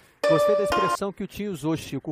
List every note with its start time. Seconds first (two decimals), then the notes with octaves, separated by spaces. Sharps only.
0.24 D5
0.72 F4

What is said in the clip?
Gostei da expressão que o tio usou, Chico.